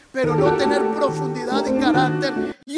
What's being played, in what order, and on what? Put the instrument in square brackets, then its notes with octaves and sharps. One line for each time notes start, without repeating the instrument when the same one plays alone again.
[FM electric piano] D#3 [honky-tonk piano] A#4
[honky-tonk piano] A4
G4
F#4 A4
[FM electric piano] A3 D4 G4 A#4
D#3
A3 D4 G4 A#4
[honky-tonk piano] C4
D4
D#4
[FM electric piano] D#3 [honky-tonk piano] D4 F#4
[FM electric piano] A3 [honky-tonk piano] F#4